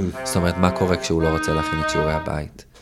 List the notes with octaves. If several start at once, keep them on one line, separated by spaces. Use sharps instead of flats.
C3
D#4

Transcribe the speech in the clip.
זאת אומרת, מה קורה כשהוא לא רוצה להכין את שיעורי הבית?